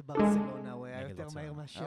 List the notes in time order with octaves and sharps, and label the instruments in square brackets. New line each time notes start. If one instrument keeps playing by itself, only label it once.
[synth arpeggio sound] G#3 D4 A4